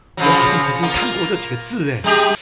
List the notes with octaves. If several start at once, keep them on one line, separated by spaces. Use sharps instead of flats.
C#3 F3 F#3
A#3 F4
G3 G4 G#4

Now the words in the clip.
我好像曾经看过这几个字，哎，